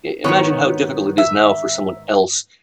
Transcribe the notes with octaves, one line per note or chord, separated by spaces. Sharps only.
G#2 D#3 G#3 B3 C#5
E5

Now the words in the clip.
Imagine how difficult it is now for someone else